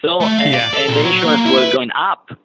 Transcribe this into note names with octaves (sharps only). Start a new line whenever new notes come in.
A3
F5
D5
A4
A#2
F#3
A#3
E4
B4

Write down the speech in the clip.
So, and, Yeah. and the insurance were going up.